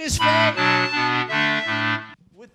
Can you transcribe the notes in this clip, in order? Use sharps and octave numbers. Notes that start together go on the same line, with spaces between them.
A2 A3 D4 B5
B2 F#3 D4 A5
B2 B3 D4
D3 A3 D4 E5
A2 A3 D4